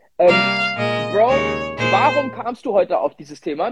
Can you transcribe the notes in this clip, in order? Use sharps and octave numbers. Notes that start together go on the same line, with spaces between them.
C3 G3 A#3 F5
A#2 G#3 D#5
D#2 C#3 G#3 C#5
A#2 G#3 C5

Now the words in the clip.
Ähm, Bro, warum kamst du heute auf dieses Thema?